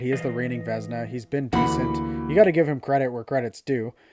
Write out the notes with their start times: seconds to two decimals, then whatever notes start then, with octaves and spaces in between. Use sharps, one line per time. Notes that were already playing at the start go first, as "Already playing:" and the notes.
0.13 E3 D#5 F5
1.53 D2 E3 A#3 F#4 G4 F#5 B5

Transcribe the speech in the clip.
He is the reigning Vezina. He's been decent. You got to give him credit where credit's due.